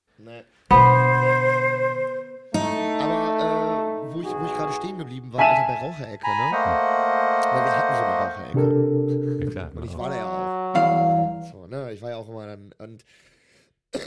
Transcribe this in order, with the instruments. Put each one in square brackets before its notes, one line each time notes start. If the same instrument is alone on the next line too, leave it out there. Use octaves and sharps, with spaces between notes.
[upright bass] B2 D3 [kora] B3 [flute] C5
[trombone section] A3 [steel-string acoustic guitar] D#4
[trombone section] B1 F#4 G#4
[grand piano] E5 G#5 A5 B6 D#7 E7
[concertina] G#5 A#5 B5
A3 A#3 C5 D#5 F#5
[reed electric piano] C3 D4 G4 A4 A#4
[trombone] F#3
[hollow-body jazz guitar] E2 G2 F5